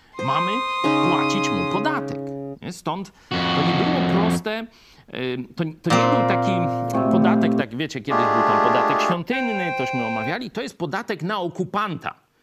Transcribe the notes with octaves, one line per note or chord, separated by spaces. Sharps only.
C5 C6 D#6
C#3 C#4 D#4
F2 F#4
A#2 C4
A2 C3
G#3 A3 D4 F4 G4 G#4
C5 G5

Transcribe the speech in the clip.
mamy płacić mu podatek. Nie? Stąd to nie było proste, to, to nie był taki podatek, tak wiecie, kiedyś był tam podatek świątynny, tośmy omawiali, to jest podatek na okupanta.